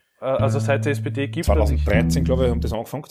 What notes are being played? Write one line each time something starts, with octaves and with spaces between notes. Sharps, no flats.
A2
D2
D1 E3 B3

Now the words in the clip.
äh, also seit es SPD gibt, und ich, 2013, glaube ich, haben das angefangen.